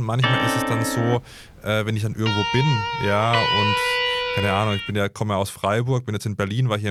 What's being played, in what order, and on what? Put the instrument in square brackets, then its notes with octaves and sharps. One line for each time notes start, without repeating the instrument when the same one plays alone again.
[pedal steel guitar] C4 C#4 D#4 A4 D5
[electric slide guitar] A#4
[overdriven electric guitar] B4